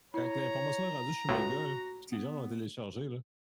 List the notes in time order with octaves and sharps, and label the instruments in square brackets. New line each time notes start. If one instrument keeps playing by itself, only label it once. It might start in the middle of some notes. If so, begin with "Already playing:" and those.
[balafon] E4 [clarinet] C#5 [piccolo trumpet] A#5
[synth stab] C#2 A2 [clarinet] F#4
[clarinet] B3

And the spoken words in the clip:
Quand l'information est rendue chez Mega, puis que les gens l'ont téléchargé, là,